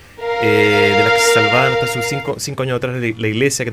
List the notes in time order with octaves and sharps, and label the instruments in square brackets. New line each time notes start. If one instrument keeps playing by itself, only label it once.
[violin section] A#4 F5